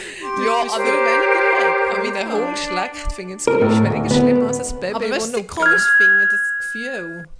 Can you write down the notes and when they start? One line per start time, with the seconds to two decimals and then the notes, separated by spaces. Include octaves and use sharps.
0.22 G4 C6
0.75 G4 A#4 C5 C#5
2.31 D4
3.47 A#4
3.61 A2
3.85 D2
4.11 B3
5.62 F6 G#6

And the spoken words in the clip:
Ja, aber- viel weniger heikel. Aber wenn ein Hund schlägt, finde ich das Geräusch weniger schlimm als ein Baby, Aber weißt du, was komisch finde, das Gefühl?